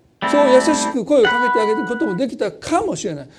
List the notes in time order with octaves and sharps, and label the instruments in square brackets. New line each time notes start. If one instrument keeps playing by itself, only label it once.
[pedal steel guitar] G3 A3 C4 E4
F#5 B5